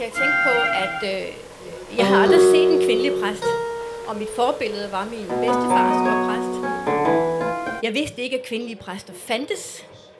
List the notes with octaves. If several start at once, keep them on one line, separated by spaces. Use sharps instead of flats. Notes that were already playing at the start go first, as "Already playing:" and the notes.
F5 G5
G3
F#2
A#4
B2
B3
F#3
D#5
C#5
C#4
D3
E3
F4
G5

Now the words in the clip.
Jeg tænkte på, at øh, jeg har aldrig set en kvindelig præst. Og mit forbillede var min bedstefar, som var præst. Jeg vidste ikke, at kvindelige præster fandtes.